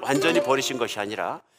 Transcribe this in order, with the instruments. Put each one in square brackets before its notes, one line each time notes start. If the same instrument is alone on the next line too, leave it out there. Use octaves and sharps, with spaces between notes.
[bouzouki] G4
G#3
B3
D4
F4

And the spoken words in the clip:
완전히 버리신 것이 아니라